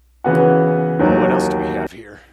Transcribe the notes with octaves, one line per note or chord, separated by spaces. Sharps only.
C#3 E3 B3 F#4
D#2 D#3 F#3